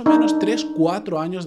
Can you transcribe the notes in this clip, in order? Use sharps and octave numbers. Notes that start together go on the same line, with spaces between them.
D4 D#4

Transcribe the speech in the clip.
o menos 3, 4 años